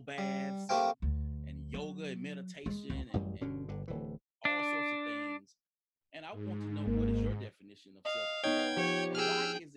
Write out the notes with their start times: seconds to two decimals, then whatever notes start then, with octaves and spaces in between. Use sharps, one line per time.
0.18 G3
0.69 A3 A#3 G4 C5 F5 G5
1.02 D2
1.74 F#3
2.66 G#3
2.90 C#2
3.14 A1 F#2 G3
3.41 G1 B2 D3 C#4
3.69 G1 D3
3.88 D1 E3
4.45 D4
6.32 G#2
6.87 G#1 A#3
8.05 D#5 F5
8.44 B3 D#4 C#5 D#5 G5 G#6
8.77 F3 G4 C#5
9.15 G#4 G5 E6 F6